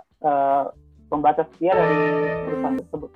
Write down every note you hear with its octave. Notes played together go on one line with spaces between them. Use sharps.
E3 A4 D5 D#5
C4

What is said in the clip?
uh, pembaca setia dari perusahaan tersebut.